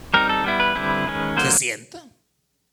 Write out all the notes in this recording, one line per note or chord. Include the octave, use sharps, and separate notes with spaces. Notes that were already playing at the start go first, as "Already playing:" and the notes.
G3 C4 D#4 A#4
A4
G3 B3 E4
B4
D3 G3 C4 E4
D#3 G#3 C#4
D3 F#3 A#3 C5